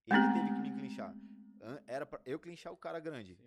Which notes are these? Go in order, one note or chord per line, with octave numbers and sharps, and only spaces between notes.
G#3 A3 B3 C4 G4